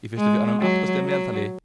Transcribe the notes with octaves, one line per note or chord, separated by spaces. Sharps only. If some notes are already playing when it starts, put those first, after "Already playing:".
G#3
F#3
F#3